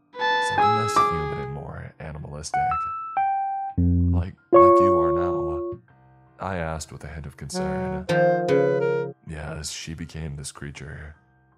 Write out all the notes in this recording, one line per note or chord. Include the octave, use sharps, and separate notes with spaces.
B4 A5
G#4 G#5 E6
G#4 D6
F#5
E6
G5
F2
F4 C#5 C#6
F#3
D#3 F3 C5
C#3 B4
A#4